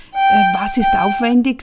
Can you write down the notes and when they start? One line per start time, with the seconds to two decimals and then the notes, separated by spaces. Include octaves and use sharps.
0.15 G5
0.81 G5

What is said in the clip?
Äh, was ist aufwendig?